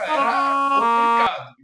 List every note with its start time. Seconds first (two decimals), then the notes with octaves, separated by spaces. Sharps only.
0.09 D#4
0.17 C#4
0.24 A#3
0.32 C#4
0.69 C#4
0.80 A#3